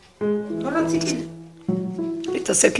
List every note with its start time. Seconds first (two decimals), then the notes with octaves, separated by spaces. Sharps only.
0.21 G#3
0.50 E3
0.79 E3
1.68 F#3
1.98 E4
2.28 F#4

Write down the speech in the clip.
לא רציתי, להתעסק